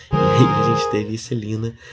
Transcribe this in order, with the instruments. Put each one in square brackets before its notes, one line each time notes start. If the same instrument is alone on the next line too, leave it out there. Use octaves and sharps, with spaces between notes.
[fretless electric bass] D3 F3 G#3 [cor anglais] G#4 [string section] A#4 C5